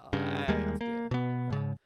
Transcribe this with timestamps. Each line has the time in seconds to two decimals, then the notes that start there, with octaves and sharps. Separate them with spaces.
0.13 G2 C#3
0.48 D#2 G3 G#3 A#3
0.81 A#3
1.11 B2 B3
1.50 G#2 C#3